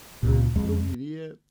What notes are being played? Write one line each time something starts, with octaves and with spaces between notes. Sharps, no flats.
C#2 A#2
F2 G#3